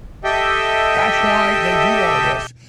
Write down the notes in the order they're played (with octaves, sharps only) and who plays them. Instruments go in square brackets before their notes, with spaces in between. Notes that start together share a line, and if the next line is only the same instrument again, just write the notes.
[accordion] G4 A4 D#5 E5 G5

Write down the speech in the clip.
That's why they do all this.